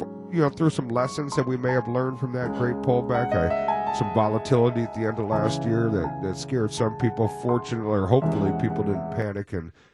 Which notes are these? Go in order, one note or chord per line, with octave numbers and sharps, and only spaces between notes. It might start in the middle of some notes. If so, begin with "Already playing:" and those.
Already playing: G#2 F#3 C#4
C#6
C6
G#5
C#2 C#3 G#3
F#5
D#5
E5
G#5
A5
C#2 C#3 E3 G#5
G#5
A5
F#5
G#5
C6
E2 C3 E3 G#3 C#4 E5
F#5
F#5
E5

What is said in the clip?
you know through some lessons that we may have learned from that great pullback. I some volatility at the end of last year that that scared some people. Fortunately, or hopefully, people didn't panic and